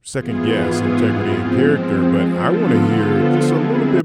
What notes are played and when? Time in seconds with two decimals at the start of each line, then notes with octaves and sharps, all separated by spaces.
0.18 G#2 E3 B3 F4 G#4
1.27 F3 G#3 C4
2.35 D3 F3 B3 F4 A4
3.45 D3 G#3 C4 E4 G#4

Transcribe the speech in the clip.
second guess integrity and character. But I want to hear just a little bit